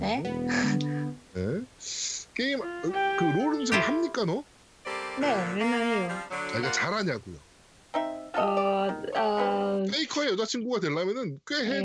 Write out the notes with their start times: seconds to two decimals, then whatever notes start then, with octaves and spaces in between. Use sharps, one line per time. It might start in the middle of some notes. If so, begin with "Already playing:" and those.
0.25 E1 B3
0.64 D3
2.62 F4
2.91 G4 G5
3.41 A4
3.72 E4 F4 G4
4.86 G3 A#3 C4 G4 A4 D5
5.20 A#2 D3
5.60 A#3
6.08 F3 G3
6.30 D3 F#3
6.63 A#2 G3 A#3 F4 F5 F#5
7.94 C4 D#4 E5
8.34 F4 F#4 A4 D#5
8.57 D5
8.89 D#3
9.13 G4 C#5
9.37 D3 F#3 B3 C4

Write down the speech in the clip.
네? 네. 게임 어, 그 롤은 지금 합니까 너? 네, 맨날 해요. 아 그러니까 잘하냐고요. 어, 어, 페이커의 여자친구가 되려면은 꽤 해야 네.